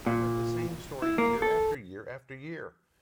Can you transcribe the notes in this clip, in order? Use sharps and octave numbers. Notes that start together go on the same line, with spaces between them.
A#2
E4
A#3
A4